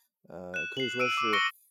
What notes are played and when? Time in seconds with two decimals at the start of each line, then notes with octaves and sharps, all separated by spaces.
0.54 F#6 E7
0.77 C7 F#7
1.00 E6 D7 D#7
1.17 D6
1.33 C#6 E6 A#6 C#7 D7 G7